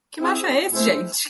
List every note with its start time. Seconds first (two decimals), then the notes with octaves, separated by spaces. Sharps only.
0.19 C4 E4 G#4
0.70 A2 G#3 C4 E4 C5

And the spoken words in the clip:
Que macho é esse, gente?